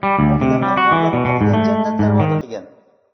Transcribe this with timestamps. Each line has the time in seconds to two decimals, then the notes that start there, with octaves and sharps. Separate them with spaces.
0.03 G3
0.19 D2
0.41 C3
0.62 G3
0.77 F#4
0.92 E3
1.13 B2
1.25 B2
1.41 G#2
1.53 A3
1.99 G#2
2.20 D#3